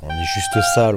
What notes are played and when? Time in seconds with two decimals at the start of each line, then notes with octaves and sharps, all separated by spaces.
0.10 G5
0.53 F5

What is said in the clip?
On est juste sale.